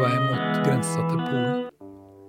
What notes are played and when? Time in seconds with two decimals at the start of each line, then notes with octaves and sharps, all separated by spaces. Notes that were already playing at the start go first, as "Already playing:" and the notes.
Already playing: C#3 D#5
0.33 E3 G#3 B3
0.76 E3
1.19 B3